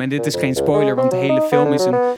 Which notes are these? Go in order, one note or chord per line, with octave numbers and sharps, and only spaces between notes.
A#2
F2
C#2
G#3
C4
F#3
D#4
B3
D3
F#3
B3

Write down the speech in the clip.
En dit is geen spoiler, want de hele film is een,